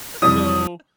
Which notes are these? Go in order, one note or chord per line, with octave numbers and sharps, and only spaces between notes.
F2 C3 E3 G3 D#6